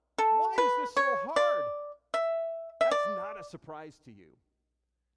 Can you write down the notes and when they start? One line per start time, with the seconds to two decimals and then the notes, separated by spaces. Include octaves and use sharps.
0.18 A4
0.58 B4
0.97 C#5
1.36 D5
2.14 E5
2.81 E5
2.91 D5